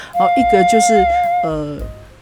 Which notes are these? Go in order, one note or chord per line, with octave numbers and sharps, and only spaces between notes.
F5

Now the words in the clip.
然后一个就是呃，